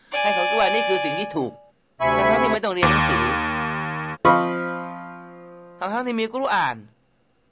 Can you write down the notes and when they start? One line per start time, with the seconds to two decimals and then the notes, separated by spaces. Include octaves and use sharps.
0.12 D5 G#5
2.01 D2 C3 E5 G#5 B5 C#6
2.83 D#2 D6
4.25 F3 C4 F4 D#5 B5 C#6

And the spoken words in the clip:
ให้เขาคิดว่านี่คือสิ่งที่ถูกทั้งทั้งที่ไม่ต้องเรียนหนังสือทั้งทั้งที่มีกุรอาน